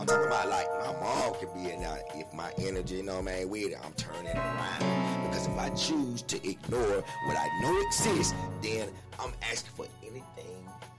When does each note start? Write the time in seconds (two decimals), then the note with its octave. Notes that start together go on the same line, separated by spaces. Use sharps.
0.08 A#4 D#5 F5 A5
3.94 C5
4.09 A#5
4.24 E5
4.36 B2 A3 C#4 C5 C#6 E6
4.80 F#3 C4 C#4 D#4 E4 A4
7.06 A#5
7.98 G#1 F#2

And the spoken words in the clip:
I'm talking about like my mom could be in there. If my energy, you know what I mean, with it, I'm turning around. Mm-hmm. Because if I choose to ignore what I know exists, then I'm asking for anything